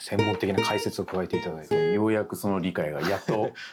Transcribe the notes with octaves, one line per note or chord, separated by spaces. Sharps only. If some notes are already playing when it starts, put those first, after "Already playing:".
A#4
A#4
A#4
G#4